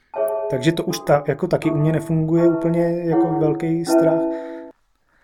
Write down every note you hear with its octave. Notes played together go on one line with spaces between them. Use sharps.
G#4 C#5 E5 A5
D4 F#4 A4
E4 A4 E5 A5 C#6
E4 B4 E5 A5 C#6
E4 G#4 C#5 F#5
C#4 E4 B4 E5 A5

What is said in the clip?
Takže to už ta, jako taky u mě nefunguje úplně jako velký strach.